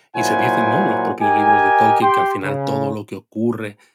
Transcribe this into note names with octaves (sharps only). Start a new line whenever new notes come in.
A#2 F#3 E4 C5 F#5 G#5
G4 A#4 D#5 G#5
G4 G5 C6
C#3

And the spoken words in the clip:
Y se dicen, ¿no? En los propios libros de Tolkien que al final todo lo que ocurre